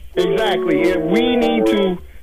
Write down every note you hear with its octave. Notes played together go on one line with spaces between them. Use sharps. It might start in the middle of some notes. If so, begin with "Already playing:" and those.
A3 F#4
F#3 G4
F#4
A3
F#3
D#2 E4
A3 D#4
D#3 E4
A3 B4
G3 D#4
A2
E4
A2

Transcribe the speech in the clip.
Exactly. Yeah, we need to